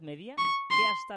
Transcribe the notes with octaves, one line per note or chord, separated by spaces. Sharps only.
C#6
C6